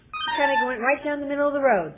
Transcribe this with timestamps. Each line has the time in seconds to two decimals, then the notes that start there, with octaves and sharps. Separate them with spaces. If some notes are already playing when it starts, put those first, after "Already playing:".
0.13 D#6
0.21 G6
0.28 A#5
0.35 A6
0.42 A5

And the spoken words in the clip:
he kind of went right down the middle of the road.